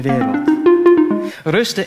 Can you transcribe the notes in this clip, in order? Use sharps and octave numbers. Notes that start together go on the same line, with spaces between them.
A#3
C4
D4
D#4
F4
F4
D#4
G#3